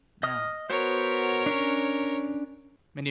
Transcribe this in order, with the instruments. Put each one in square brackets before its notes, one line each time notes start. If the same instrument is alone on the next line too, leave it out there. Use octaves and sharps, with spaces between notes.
[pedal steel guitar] D#5 D#6 F6
[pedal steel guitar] B3 F#4 C5 [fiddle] A#4 C#5
[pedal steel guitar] C#4 D4